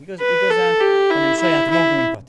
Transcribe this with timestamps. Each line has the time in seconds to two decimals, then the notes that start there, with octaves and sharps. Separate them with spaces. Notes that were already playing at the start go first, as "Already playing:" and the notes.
0.20 B4
0.50 A4
0.80 G4
1.10 E4
1.40 E4
1.70 E4